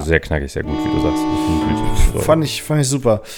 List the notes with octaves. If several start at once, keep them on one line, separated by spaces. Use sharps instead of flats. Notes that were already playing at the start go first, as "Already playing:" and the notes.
D#3 D4 F#4
A2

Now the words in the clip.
Sehr knackig, sehr gut, wie du sagst. Fand ich, fand ich super.